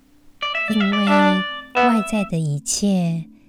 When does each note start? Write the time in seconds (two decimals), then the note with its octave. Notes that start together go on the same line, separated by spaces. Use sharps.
0.42 D5
0.55 E5
0.68 D5
0.80 E5
0.93 D5
1.07 D4 E5
1.19 D5
1.76 B3 E5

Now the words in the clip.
因为外在的一切